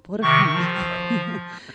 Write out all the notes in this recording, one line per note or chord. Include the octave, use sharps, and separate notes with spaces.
C3 D#3 C#6
F3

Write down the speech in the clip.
Por Sí, sí, fin.